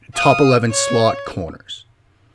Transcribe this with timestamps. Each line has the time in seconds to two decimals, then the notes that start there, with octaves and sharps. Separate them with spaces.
0.14 F5 D#6
0.70 C#5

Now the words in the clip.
top 11 slot corners.